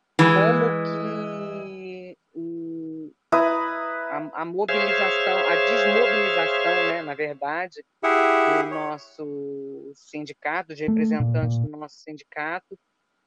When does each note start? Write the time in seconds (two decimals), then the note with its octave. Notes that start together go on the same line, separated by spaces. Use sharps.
0.19 E3 G#3
3.32 E4 B4 A#5 D#6
4.69 G#4 C5 C#5 E5 F5
8.03 E4 G4 G#4 E5 F#5
8.71 C#5
10.88 A3
11.20 A#2
11.42 A#2